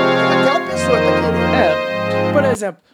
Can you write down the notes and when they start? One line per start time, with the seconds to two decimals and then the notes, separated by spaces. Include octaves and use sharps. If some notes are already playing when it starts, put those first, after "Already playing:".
Already playing: C3 F3 G#3 C4 C#5 F5
0.67 F2 D#3 A#3 C5 D#5
1.25 C5 D#5
1.83 G#2 F3 G#3 C4